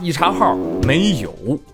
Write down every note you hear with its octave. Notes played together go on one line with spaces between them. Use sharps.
E2
F#2
E2
F#2
E2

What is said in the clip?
一查号没有，